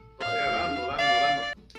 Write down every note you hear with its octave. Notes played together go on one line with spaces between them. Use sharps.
F5
D5 F5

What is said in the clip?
todavía Sí. dando, dando, dando.